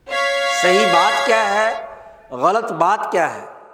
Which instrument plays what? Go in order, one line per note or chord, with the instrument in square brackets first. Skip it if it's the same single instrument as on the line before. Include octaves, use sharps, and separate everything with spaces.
[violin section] C#5 F5 G#6 B6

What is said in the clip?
صحیح بات کیا ہے، غلط بات کیا ہے۔